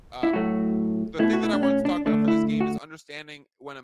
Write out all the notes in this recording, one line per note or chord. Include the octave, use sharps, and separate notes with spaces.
E4
A2 F#3 A3 F#4
B2 A3 E4
F#4
E4
D4
C#4
D4
D3 A3 D4
E4
F#4